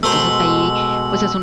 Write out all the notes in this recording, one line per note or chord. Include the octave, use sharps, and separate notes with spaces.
B2 G#3 A3 A#4 C5 E6